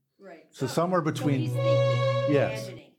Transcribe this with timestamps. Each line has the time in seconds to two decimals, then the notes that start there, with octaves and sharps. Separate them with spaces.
1.08 B2
1.57 C#5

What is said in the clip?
Right. So somewhere between- So he's thinking and Yes. imagining.